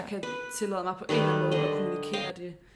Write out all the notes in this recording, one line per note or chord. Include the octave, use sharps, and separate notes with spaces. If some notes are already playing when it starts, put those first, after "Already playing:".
B4
D#3 G3 A3 B4
D3 D#5
D#5 F5 G5